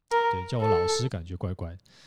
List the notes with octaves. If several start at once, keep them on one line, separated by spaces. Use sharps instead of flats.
A#4
A4